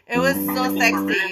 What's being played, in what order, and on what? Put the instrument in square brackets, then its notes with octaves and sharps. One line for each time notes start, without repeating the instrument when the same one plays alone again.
[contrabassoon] F2
G2